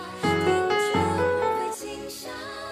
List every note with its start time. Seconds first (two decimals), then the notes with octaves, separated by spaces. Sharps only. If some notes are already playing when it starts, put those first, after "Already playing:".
0.23 F#2 E3 G#4
0.46 F#4
0.70 G#4
0.94 F#2 E3 A4
1.18 B4
1.42 A4